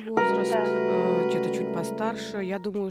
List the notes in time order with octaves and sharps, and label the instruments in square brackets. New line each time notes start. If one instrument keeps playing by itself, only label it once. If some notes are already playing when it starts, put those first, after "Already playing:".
[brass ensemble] C#2 G3 A3 [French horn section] F#4 [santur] A#4 [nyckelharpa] B4